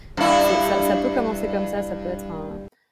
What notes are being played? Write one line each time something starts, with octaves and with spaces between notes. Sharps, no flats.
G2 E4